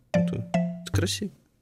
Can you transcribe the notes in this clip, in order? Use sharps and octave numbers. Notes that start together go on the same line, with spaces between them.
F3 D5
F3 E5
G2